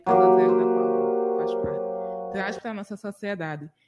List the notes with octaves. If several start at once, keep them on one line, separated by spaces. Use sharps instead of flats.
F#3 A#3 G4
C5